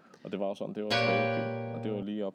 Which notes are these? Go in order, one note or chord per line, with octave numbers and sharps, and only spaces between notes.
A#2 G4 B4 C#5